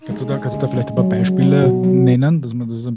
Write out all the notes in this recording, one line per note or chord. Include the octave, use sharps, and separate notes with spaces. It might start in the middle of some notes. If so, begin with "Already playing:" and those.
Already playing: D#4
G#3
G#3
C#3
G#3
F#3
F#3
F#3
B2
F#3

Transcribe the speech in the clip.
Kannst, du da, kannst du da vielleicht ein paar Beispiele nennen, dass man das ein